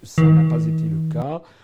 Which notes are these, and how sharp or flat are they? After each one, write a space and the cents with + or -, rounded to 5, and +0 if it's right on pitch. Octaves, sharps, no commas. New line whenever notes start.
D#3 +45